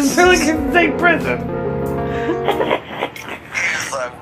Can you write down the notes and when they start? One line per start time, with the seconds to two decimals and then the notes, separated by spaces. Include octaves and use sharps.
0.12 B3
0.18 F3 C#4
0.30 B3
0.34 F2
0.43 B3
0.50 A#3 A#4
0.67 F2 B4
0.83 F3 G#4
0.91 A#4
1.00 F2
1.16 C#3
1.32 A#3
1.49 F3 A#4
1.65 C#2 G#4
1.82 C#3
1.98 A#3
2.15 A#3
2.30 F#4
2.46 D#4